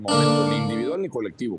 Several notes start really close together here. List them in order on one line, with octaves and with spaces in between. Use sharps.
D4 A#3 D3